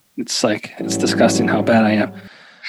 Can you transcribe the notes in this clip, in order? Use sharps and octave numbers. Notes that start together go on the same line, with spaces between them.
A1 G#2 F#3 G3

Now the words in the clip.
It's like it's disgusting how bad I am.